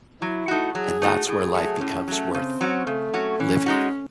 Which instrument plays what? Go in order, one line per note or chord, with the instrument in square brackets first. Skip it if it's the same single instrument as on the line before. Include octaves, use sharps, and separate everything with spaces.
[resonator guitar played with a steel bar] F#3 [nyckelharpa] E4
[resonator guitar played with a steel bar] A3 D#4 F#4
[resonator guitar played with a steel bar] F#3 [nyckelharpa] G#4
[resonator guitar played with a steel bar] A3 D#4 F#4
[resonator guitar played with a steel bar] A2 [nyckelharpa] G#4
[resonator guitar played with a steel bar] F#3 A3
[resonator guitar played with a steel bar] A2 [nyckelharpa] C#4
[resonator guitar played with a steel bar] F#3 A3
[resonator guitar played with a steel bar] C#3 [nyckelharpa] C4
[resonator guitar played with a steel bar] F#3 C#4 F#4
[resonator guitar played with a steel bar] C#3 [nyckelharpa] A3
[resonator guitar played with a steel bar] F#3 C#4 F#4
[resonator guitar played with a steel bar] E3 [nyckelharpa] C#4
[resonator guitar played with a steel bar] G#3 D#4 F#4